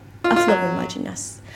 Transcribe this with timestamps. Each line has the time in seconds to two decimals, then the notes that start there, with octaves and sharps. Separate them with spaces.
0.24 F4
0.36 F4
0.48 F#3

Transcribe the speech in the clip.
أفضل من باقي الناس.